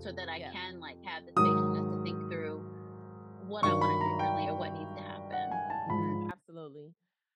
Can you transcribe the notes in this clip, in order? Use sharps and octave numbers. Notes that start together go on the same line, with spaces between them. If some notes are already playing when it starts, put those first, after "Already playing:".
Already playing: F2 C3
G#2 D#3 F#3 D#6
G2 D#3 F#3 C#6
B5
A#5
G5
F#5
G#5
A5
G#2 F3 B5